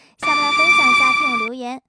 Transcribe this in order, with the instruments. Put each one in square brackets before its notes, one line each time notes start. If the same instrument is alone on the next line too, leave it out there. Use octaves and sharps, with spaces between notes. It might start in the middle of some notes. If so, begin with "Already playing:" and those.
[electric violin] D6